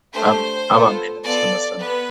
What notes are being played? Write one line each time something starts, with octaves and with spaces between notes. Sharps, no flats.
A3 D4 G4 C5
B3 F4 A4
B3 F4 A4 D5
B3 B4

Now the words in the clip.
Ähm, aber am Ende muss man das dann